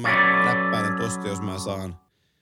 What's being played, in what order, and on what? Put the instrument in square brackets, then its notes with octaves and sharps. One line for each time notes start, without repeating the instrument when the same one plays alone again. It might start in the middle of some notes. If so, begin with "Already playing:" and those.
[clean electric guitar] F#3 C#4 A4 B4 D5